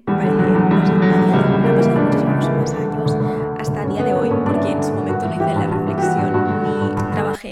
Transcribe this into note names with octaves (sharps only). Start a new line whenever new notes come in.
E2 G3
D3
D3 F#3
E2
E2 G3
D3
D3 F#3
E2
C#2 G3
C#3
C#2 A#3
E3
C#2 D4
C#3
C#2
E3
D2
D3
D3
D2
D2
D3
D3
D2
G2 C#4
D3 B3
D3 A#3
G2 C#4
G2 D4
E4
D3 D4
D3
G2
G2 F#4
E3
E3 G4
G2
G2 F#4
E3
G4
E3 F#4
G2
G2 F#4
D3
D3
G2
G2
D3